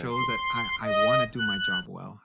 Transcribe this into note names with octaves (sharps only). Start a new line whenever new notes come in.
C6
D#5
F#6